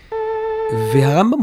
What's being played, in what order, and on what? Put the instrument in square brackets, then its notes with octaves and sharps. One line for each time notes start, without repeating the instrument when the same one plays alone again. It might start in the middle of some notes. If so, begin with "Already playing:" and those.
[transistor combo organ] A4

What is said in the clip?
והרמב"ם